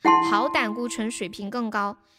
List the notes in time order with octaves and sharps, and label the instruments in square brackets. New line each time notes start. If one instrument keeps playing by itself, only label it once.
[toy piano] E4 F#5 A5 C6